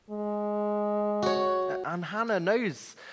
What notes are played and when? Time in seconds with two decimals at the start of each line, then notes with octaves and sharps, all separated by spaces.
0.10 G#3
1.22 F#4 C#5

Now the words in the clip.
And Hannah knows